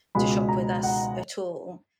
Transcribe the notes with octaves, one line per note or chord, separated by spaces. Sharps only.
C#2 B2 G#3 B5
A#5
F#5